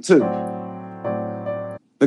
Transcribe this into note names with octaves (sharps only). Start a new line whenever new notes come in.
A2 F#3 C4 D5
A2 F#3 C4 D5
D5